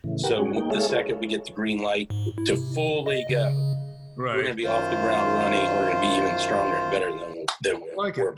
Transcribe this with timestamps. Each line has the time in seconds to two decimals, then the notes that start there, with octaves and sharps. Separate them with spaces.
0.04 A2 C#3 E3
0.24 G4 A#4 B4 F#5 G5
0.39 G3 C#4 F#4 G#4
0.57 A#3 D#4 G5
0.70 G#3 G#4 A4 C#5 E5 F5
0.89 F4 A4 B4 C#5
2.10 G#2
2.38 E4
2.52 C3
3.06 D#5
3.29 C#3
4.64 F#2 D#3 F4 C5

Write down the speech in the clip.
So the second we get the green light to fully go, Right. We're going to be off the ground running, and we're going to be even stronger and better than than we like were it.